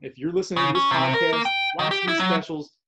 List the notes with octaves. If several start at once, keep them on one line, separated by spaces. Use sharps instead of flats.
C#3
C#4
C3
A#4
A#3
G5
D#3
G4
E4
F#3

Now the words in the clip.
If you're listening to this podcast, watch these specials.